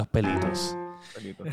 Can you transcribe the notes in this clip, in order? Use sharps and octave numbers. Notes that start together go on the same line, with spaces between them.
F#2
E3
F#3
F3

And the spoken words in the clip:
Los pelitos. pelitos.